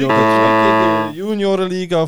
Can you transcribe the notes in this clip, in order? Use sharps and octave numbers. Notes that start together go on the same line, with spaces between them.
A2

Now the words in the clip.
ja, nicht, das gegen, nicht gegen Juniorenliga